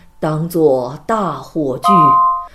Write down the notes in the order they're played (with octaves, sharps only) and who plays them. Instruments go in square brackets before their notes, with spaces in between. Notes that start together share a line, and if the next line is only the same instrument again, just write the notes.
[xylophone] F5 D#6 [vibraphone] C6